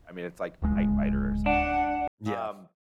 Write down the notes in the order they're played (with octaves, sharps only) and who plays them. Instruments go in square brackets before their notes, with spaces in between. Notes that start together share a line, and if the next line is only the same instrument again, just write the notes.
[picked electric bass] D1 C#2 G#3
[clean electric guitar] D4 [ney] F#5